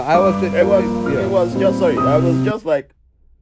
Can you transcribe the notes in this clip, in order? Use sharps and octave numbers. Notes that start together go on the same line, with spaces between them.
G2 D6
F3 A#3
A#2 F6
G3 C4
C3 D#6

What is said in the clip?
I was. it was Yeah. it was just sorry. I was just like,